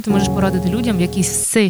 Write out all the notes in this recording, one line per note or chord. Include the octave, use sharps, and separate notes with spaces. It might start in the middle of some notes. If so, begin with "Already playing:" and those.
D#1 C#3 F#3 F#4 A#4 G#5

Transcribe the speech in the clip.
ти можеш порадити людям, які все